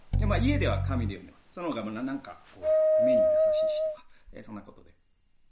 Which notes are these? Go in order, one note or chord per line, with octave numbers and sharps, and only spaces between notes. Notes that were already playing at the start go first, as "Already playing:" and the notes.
F#1
D#5